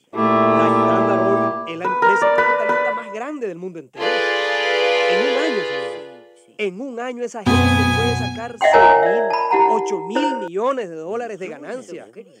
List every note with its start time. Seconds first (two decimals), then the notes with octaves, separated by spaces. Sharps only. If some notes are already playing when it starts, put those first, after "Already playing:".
0.15 A#2 A3 E4 G4
1.84 B4
2.02 A#4
2.22 D5
2.38 B4
2.69 B4
3.98 F4 G#4 A4 B4 D5 F5
7.46 F#2 B2 A3 B3 C4 G#5
8.61 D#5 E5 F#5 G5 C6
8.73 F4 A#4 C#5 G#5 A#5
9.03 D5 E5
9.30 A5 B5
9.50 E4 G4 F#5 A5 A#5
10.15 E4 C5